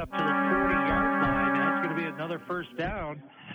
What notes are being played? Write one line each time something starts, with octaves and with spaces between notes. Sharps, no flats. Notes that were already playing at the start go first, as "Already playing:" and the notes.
G3 C#4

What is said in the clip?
up to the 40 yard line. That's going to be another first down